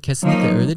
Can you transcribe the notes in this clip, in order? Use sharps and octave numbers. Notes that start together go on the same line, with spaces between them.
F3 F#3 A#3 D#4